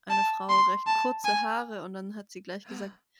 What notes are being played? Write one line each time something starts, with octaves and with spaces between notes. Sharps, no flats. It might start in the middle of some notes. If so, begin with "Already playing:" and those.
A5
C6
A5
G#5